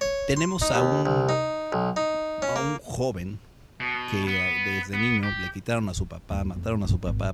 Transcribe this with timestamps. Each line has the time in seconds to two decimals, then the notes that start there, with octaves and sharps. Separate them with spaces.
0.01 C#5
0.37 C6
0.62 D#4
0.74 D#2
1.06 C2
1.29 D#4
1.72 B1
1.96 D#4
2.42 C#4
2.56 A#3
3.80 B2
4.27 B3
4.94 B3
5.23 G4
6.31 D#2
6.56 F2
6.84 D#4
7.07 G#1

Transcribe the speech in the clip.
tenemos a un, a un joven que desde niño le quitaron a su papá, mataron a su papá